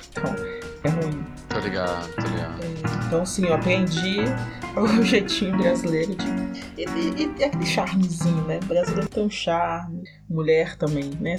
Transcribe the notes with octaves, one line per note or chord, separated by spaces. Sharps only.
D3 F#3 B3 A#4
D3 F#3 B3
D3 F#3 B3 A#4
A#4
A#2 G3 B3 D4 E4
A#2 G3 B3 D4 F4
F4
A#2 G3 B3 D4 E4
E4
F#4
A#2 G3 B3 D4 E4
F4
F#3 A#3 C#4 E4 F#4
F4
F4
E4
F#3 A#3 C#4 E4
F#3 A#3 C#4 E4
F#3 A#3 C#4 E4 F#4
G4
E3 G3 C4
E3 G3 C4
A#4
E3 G3 C4 A4